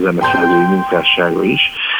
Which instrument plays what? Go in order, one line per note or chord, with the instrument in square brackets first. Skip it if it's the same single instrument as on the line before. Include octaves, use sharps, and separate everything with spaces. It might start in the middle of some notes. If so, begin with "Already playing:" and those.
[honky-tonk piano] G5 C6 G6